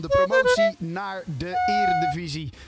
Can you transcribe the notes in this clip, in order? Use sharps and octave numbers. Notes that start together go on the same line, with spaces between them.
C#5
C5
B4
E5
F#5